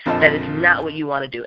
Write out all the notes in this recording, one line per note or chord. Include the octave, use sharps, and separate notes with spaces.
A#1 F2 F3 D#5 A5 E6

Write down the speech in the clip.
That is not what you want to do.